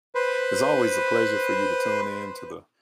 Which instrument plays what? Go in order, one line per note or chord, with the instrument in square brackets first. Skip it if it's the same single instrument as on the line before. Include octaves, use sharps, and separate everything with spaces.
[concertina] B4 C5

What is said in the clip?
It's always a pleasure for you to tune in to the